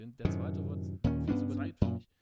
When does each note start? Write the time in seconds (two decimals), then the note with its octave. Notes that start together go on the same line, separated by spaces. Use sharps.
0.25 F#2 A2 C3 D#3
1.04 D#2 A#2 D#3 C#4
1.28 G2 B3 C#4 D4
1.81 F#2 A#2